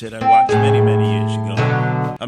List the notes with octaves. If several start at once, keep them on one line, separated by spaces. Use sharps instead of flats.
C4
A2 G#4
B2 D3 F#3